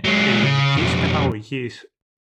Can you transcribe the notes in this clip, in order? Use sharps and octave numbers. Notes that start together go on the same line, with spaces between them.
F#3 G#3
C#3
B1 F2